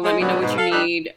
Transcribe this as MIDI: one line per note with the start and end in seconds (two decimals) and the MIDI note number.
0.04 0.16 56
0.20 0.39 46
0.20 0.39 50
0.20 0.39 54
0.20 0.39 55
0.20 0.39 59
0.20 0.39 61
0.41 0.57 44
0.41 0.57 47
0.58 0.68 69
0.58 0.68 77
0.72 0.81 55
0.72 0.81 62
0.72 0.81 63
0.72 0.81 67
0.72 0.81 69
0.72 0.81 71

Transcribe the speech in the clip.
Let me know what you need.